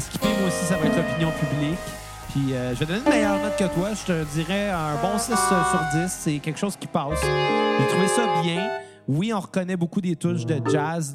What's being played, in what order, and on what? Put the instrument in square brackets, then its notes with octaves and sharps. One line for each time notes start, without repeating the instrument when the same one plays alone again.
[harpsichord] F3 A#3 C4 [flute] D#5
[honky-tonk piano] C#3 A3 B3
D4
[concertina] A#3
[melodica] G3 F#4 G4 [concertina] F#5
[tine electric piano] C#2 D#5 [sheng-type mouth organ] C5 D5
[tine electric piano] D3 F#4 [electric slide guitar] G#4
[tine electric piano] A3 D4 A#4
F#4
[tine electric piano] G4 E5 [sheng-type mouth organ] F#5 A5
[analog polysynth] A#2 E3
[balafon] D4 G4 A4